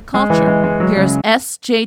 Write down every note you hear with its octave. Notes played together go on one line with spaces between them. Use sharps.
G#3
E3
G#3
G#3
F#3
C#3